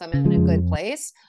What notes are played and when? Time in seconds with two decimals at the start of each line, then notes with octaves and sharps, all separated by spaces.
0.14 C#3
0.25 F3 G#3
0.37 F2